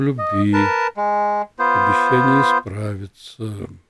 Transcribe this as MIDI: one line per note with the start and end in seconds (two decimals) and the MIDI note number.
0.18 0.41 75
0.53 0.87 70
0.53 0.87 71
0.53 0.87 81
0.97 1.42 56
1.59 2.58 59
1.59 2.58 65
1.59 2.58 72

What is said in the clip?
любви, обещания исправиться,